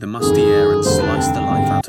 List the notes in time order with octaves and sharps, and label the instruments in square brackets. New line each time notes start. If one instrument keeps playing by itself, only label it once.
[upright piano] G1 F2 D#3 A#3 [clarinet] G#4
[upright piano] F1 D#2 D3 G3 [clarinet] C5
[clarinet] D4
C4
C4
[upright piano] G#1 G2 D3